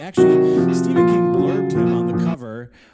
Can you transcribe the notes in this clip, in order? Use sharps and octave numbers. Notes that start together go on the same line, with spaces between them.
C3 D#3 F#3 F#4
C3 F3
A#2 F3 F4
C#3 F#3
A#2 F3
A#2 F3